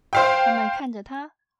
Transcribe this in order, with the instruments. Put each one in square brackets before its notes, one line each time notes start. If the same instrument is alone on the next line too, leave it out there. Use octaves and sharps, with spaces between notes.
[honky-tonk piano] C5 F5 G5